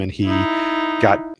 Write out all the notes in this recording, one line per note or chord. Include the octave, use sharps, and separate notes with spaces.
D#4 E4